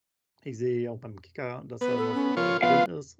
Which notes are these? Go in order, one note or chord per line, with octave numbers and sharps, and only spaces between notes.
B3 B4
A4
C#4
F3 F4 A#4 C#5
F3 B3 F4 B4 F5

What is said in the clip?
Ich sehe ja auch beim Kicker, dass er noch äh, drin ist.